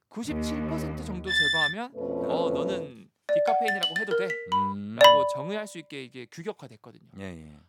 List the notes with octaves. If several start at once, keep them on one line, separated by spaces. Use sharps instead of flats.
D#2
A6
F2 B2 A3 C#4 B4
D5
F#5
A6
F#7
A6
A#4
B6
B5
D5 B5